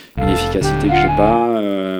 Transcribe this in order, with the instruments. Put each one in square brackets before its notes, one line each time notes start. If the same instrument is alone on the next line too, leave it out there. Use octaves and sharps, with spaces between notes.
[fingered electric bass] E1 C2 [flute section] A4 F5
[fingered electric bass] F1
[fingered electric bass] D#1 D3 [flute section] G4
[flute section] F4 F5 F#5
G#5